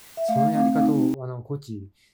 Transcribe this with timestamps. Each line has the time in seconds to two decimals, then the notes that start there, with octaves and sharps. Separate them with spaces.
0.17 E5
0.28 A3 F5
0.54 C4
0.80 D#4